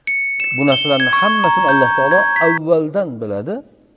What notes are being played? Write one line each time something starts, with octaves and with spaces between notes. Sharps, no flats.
C#7
E7
G7
G#6
C#6
A#5
G6
G#6
B6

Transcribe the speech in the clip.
Bu narsalarni hammasini alloh taolo avvaldan biladi